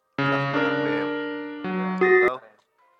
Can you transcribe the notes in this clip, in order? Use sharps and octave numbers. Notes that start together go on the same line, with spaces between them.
C#3
D4 A#4
F#3
F#4 D#6 A6 A#6